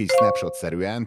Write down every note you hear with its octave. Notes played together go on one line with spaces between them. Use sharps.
C5 F5 C#6